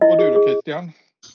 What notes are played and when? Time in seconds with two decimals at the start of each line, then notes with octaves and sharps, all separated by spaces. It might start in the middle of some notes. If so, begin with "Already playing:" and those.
0.01 E4 D#5
0.19 G#4
0.36 G#4